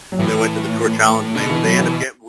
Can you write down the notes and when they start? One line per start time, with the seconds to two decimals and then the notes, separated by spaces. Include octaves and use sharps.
0.12 F#3
0.19 A2 E3
1.35 B2 D3
1.50 E3
1.64 F#3
1.79 E3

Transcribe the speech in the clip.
they went to the Tour Challenge, and they they end up get